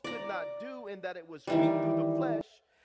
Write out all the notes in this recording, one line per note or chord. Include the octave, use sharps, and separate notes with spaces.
D5 A#5
D#3 E3 G3